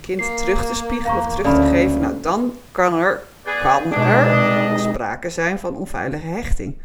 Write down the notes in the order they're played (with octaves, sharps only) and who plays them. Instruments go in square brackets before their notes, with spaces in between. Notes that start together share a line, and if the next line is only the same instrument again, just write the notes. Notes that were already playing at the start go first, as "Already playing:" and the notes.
[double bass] A#3 [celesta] C7
[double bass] E2 A#3 [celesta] F5 A#5 C#6
[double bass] D2 [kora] C#3 A3 A#3 [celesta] D5 B5
[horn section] B3 G#4 [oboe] D5 [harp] G6
[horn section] G2 D4 [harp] B2 D5 [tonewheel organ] G#3 D#4 [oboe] G#4
[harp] C2 [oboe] D#5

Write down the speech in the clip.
kind terug te spiegelen of terug te geven, nou dan kan er, kan er sprake zijn van onveilige hechting.